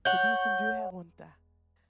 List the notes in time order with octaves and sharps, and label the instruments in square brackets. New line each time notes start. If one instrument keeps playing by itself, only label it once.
[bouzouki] C#5 F#5 [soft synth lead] G6